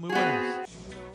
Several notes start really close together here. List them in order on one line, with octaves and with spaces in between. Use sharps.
G#4 F#4 B3 C4